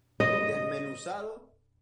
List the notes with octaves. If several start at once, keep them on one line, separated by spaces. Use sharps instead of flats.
D#5